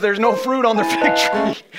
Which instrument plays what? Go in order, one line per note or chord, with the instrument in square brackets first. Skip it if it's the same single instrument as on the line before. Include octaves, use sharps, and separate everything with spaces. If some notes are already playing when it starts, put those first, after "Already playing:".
[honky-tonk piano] C5
[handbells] E4 G#5
[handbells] B4 F5 [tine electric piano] D#5 A5
[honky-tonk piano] G#3 A3 C#4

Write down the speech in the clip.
there's no fruit on their fig tree.